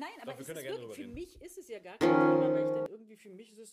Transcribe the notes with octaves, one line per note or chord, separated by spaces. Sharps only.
D#3 F3 C#4